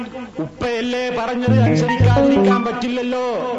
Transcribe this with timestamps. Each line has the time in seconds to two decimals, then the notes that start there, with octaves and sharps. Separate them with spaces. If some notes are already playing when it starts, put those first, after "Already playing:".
1.48 A2
1.66 D#3
1.89 A#5
2.00 G#1
2.16 C#4
2.36 G3
2.51 D6